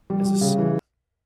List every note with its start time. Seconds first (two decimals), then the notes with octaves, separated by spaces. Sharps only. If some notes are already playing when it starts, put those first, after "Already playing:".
0.10 G3
0.25 G3
0.41 C#3
0.58 E3